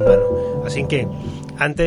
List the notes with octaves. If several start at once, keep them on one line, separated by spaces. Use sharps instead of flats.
C5
G3 B4 D5
F1
D3
F2
G3
F1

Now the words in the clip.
mano. Así que, antes